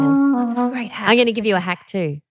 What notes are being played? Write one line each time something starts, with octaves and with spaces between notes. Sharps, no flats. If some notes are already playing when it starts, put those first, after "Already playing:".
Already playing: C#4
B3
A#3
B3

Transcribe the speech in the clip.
there's lots of great hacks. I'm going to give you a hack too.